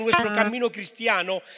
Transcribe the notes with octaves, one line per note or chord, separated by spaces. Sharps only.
F4
A#3
G#3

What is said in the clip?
nuestro camino cristiano